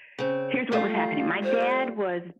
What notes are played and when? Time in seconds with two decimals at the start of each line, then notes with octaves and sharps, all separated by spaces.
0.19 C#3 C4
0.72 G3 A3 F4 F5
1.44 C5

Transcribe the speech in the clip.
here's what was happening. My dad was